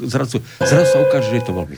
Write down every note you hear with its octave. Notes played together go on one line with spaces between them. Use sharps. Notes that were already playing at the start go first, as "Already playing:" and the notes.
B4 C5 G#5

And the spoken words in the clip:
zrazu, zrazu sa ukáže, že je to veľmi